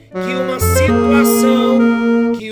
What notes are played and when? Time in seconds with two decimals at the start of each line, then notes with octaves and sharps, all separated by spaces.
0.15 F#3
0.61 F2 A4
0.75 C5
0.88 A#3 G#4
1.79 A#4